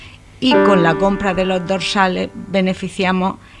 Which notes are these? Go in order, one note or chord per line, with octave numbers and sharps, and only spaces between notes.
G3 D4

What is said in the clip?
y con la compra de los dorsales beneficiamos